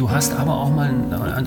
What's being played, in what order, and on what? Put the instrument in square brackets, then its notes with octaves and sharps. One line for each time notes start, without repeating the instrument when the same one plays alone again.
[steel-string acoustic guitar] D3 A#3 B3 C#4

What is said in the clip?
du hast aber auch mal